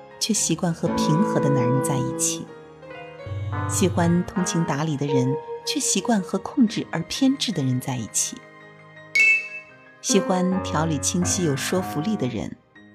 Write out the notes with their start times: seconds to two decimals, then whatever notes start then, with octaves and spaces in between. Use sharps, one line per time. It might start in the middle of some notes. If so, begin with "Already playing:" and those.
0.86 E3 A3 C#4 B4
2.90 B4 F5
3.26 G2 A#2
3.53 D3 B3
3.99 A#3
4.36 G#3 A#3 A#5
5.08 A#4
9.15 C#7 E7
10.09 C4
10.52 F#2
11.22 G#1
11.77 G#2